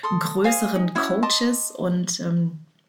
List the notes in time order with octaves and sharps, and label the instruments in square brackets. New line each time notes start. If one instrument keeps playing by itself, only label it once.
[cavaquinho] A4 C6 D#6
[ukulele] C5 F5 [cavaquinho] G#5 D#6
[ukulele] D#4
C#4 E4 F#4
[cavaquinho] D#5 C6 D6 [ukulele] A5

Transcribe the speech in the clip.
größeren Coaches und ähm,